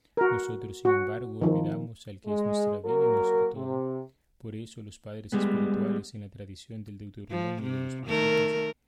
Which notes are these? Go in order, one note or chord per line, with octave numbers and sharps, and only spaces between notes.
F#4 A#4
F#4
D#3 F3
G#3
F#3 A#3 A#4
C3
G3 G#3 B3
F3
C3
D#3 A3 A#4